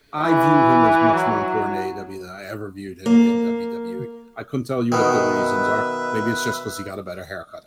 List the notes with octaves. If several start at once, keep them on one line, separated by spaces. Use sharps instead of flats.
E3
F#3
A#3
B2 D#3 B4 E5